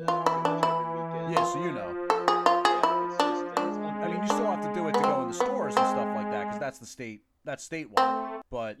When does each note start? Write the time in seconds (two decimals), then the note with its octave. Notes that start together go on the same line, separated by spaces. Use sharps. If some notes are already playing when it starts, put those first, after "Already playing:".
Already playing: E3
0.08 F4
0.26 E4
0.45 D4
0.63 E4
1.36 F3 F4
2.10 A4
2.28 G#4
2.46 F4
2.65 G#4
2.83 E4
3.20 D4
3.56 G#3 D4
4.30 D4
4.94 B3
5.04 F3 C4
5.40 G#3 B3
5.77 C4
7.97 A3 C4